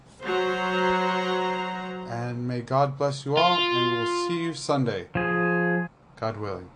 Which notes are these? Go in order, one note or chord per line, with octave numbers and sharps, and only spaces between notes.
F#3 C5 A#5
F4
F3 G#4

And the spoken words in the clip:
And may God bless you all, and we'll see you Sunday, God willing.